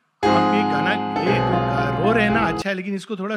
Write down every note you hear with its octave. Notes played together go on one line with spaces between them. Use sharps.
G#2 F3 G#3 C4 G#4
A4
B1 B2 G#3 C4 G#4
F4
F4
F4
G#1 G#2 E3 G#3 G#4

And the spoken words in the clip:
आप ये गाना, ये जो गा, रो रहे हैं ना अच्छा है, लेकिन इसको थोड़ा